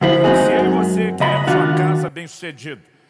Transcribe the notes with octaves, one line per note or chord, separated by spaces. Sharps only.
D3 F3 E4
G#3 B3 C4 D#4 F#4 G#4
F#2
C#2 D#5 B5
D#3 D4 F4 F#4